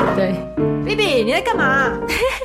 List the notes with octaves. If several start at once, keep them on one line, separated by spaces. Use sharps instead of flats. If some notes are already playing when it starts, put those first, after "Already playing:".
Already playing: C3 D#3 F#3 A3
D#5
D3 A3
D5
C5
C5
A#4
D3 G3 A#3 C5
D5
C5
A#4
A#4